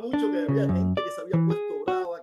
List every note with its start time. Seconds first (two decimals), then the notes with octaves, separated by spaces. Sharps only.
0.13 D4
0.49 C#3
0.69 F#2
0.97 D5
1.33 E3
1.50 G#4
1.88 F#4